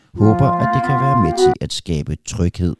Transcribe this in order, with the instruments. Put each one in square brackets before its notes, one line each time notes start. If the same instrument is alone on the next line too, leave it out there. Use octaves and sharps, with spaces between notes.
[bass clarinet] F3 [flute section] F4
[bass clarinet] A3
A#3
B3
A#3
[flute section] G4
[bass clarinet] B3 [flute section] F#4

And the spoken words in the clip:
håber, at det kan være med til at skabe tryghed.